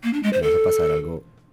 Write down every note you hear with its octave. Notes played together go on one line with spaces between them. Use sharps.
A#3
D4
G#3
C5
A4